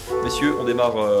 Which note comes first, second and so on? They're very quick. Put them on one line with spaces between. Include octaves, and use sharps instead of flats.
B4 F#4 A4